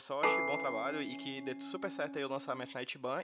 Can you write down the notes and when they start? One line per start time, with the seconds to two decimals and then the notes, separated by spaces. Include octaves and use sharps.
0.23 E3 C#4 A4 A5 C7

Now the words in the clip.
sorte, bom trabalho e que dê super certo aí o lançamento na Itiban